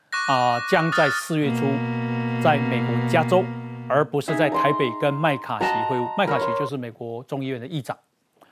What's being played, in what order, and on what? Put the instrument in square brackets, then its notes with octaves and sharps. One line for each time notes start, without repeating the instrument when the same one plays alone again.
[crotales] C#6 D6 F#6 A#6
D#6 F6 F#6 A6
[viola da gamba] B2 A#3
[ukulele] D#4 G#4 E5
[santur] A#5 C6
[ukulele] F#4 D#5 A5 [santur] A#5
[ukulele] A#4 C#5 [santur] B5
[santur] C6